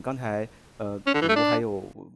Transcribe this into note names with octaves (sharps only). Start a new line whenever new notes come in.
C#4
D3
E3
A3
D4